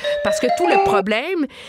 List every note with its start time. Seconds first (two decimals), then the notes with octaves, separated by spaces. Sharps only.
0.04 D5
0.27 D#5
0.49 F5
0.64 G#5
0.71 G4 G5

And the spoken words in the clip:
parce que tout le problème